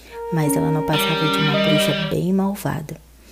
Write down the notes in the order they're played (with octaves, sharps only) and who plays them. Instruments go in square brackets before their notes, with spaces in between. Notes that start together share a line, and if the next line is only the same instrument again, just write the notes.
[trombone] A#4
[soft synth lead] C#4
[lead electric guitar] G3
[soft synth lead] D#5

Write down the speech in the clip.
mas ela não passava de uma bruxa bem malvada.